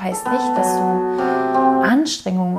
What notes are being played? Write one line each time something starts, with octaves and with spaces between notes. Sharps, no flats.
A4
B3
F#3
C3
C4